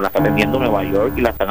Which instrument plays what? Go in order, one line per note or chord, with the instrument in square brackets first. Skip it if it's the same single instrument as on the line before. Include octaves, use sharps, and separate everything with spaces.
[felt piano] D2 G2